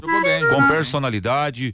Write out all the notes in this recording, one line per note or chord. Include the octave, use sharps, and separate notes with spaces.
E4
C#5
A#4
C#4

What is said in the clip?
Jogou bem, jogou Com personalidade.